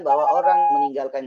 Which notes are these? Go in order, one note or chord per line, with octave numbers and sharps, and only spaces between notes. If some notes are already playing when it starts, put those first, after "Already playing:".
G#5
A5
G#5
G5
G#5